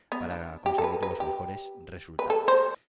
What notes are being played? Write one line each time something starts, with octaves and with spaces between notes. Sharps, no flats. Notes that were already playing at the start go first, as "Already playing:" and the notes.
B3
D4
G4
A4
B4
B4
G4
B4
A4
C5